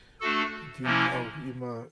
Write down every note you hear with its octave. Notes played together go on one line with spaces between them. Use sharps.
A3 D4 F#4 A4
C3 F3 A#3 C#4 E4